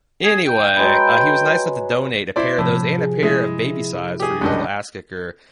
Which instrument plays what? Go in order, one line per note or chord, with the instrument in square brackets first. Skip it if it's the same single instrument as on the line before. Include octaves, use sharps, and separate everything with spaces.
[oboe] G#4
G5
[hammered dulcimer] F#3 G#3 B4
[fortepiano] E4 C5 D5
[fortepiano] A2 [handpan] C3 F3
[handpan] G#4
[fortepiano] G#3 E5 [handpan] E4
[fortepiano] G4 G#4
C#2 G2 D#5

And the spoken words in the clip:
anyway, uh, he was nice enough to donate a pair of those and a pair of baby size for your little ass kicker.